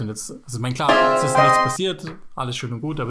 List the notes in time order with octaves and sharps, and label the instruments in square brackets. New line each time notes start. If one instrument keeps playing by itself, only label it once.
[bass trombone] C4 [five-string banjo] F4 G#4 D5 [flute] E5
[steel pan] D#5 G5 [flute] C6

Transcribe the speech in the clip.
Und jetzt, also ich meine, klar, jetzt ist nichts passiert, alles schön und gut, aber